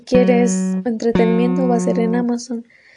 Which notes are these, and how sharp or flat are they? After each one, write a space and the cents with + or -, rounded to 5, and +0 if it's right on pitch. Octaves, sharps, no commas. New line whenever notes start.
F#3 +20
F#3 -40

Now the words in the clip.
quieres entretenimiento, va a ser en Amazon.